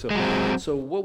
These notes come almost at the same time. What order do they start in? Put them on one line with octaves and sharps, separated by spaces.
G#3 F#3 C4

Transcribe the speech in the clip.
So, so what